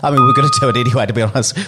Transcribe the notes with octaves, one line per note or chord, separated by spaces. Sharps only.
D#6